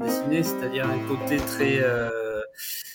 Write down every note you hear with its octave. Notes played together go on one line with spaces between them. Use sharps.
A#3
C4 D#4
G3
A2
C4
A#2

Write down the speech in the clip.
dessinée, c'est-à-dire un côté très euh,